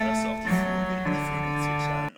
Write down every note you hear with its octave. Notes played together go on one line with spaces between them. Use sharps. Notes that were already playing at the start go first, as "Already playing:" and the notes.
Already playing: A3
F#3
D3